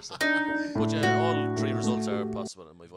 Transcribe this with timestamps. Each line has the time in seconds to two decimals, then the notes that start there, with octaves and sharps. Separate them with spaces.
0.21 D4 D#4
0.48 D4
0.75 A2
1.02 A2 F#4
1.30 D4
1.56 A2
1.83 A3
2.11 G4